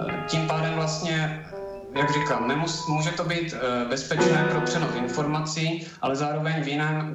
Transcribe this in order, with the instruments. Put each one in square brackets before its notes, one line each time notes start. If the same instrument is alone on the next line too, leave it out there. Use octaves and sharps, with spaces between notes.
[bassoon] G#4 [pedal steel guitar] D#5 F5 G#5
[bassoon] G3
[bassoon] A4 [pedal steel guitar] B4
[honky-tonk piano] F3 F#3 B3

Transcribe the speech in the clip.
tím pádem vlastně jak říkám, nemus, může to být e, bezpečné pro přenos informací, ale zároveň v jiném,